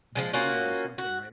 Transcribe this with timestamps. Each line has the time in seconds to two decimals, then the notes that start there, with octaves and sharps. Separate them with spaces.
0.15 F3 G3 G#3
0.33 A#3 C#4 F4 F#4
0.98 F#4